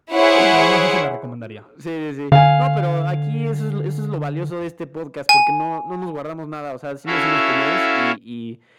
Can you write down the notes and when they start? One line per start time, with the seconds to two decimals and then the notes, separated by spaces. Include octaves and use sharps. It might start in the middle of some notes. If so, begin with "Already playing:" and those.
0.14 E4 G#4 C5 C#5 F#5
2.32 D3 F5 G#5
5.29 G#5
7.06 C#4 E4 F#4 A4 E5 F5